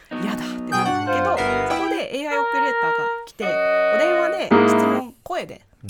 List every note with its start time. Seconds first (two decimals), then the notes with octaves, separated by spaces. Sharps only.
0.11 F#3 B3 D#4
0.72 B2 G#4 G5 G6
0.85 D4 F#4 F#5
1.07 F4 C5
1.37 G1 B3 F4 A#4 B4 E5 C7
1.70 E4 G5
2.32 A#4 A#5
3.42 F#2 F#4 D#5
4.51 G#2 G#3 A#3 E4